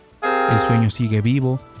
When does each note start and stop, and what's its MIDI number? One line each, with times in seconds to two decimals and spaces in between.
0.24 0.80 60
0.24 0.80 67
0.24 0.80 68
0.24 0.80 70
0.24 0.80 77